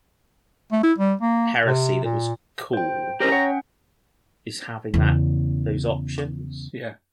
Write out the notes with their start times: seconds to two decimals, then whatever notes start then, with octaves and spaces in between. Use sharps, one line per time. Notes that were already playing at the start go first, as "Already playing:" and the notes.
0.72 A3
0.83 E4
0.98 G3
1.21 A#3
1.65 C3
2.04 A#2
2.73 C5 G5
3.20 C#4 G4 A#4 C5 G5 A#5
3.32 C#5 F#5
4.94 E2 C#3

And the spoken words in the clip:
heresy that was cool. Is having that those options yeah,